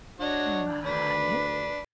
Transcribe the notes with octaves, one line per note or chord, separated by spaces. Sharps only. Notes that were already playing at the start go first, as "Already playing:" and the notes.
D4 F#4 C#5 D#5
D2 D4 B4